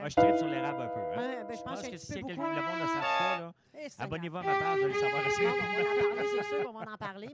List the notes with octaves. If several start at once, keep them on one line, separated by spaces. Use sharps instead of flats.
D#4 E4 B4 F5
E4
F#2 C#5 D#5 F5 G#5 A5
G4
G#4
G#4